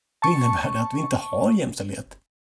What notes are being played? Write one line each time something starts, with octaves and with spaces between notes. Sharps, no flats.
A5 C#6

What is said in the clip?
så innebär det att vi inte har jämställdhet.